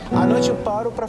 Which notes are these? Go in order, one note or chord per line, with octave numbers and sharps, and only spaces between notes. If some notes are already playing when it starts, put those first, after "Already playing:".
E2 B2 F#3 B3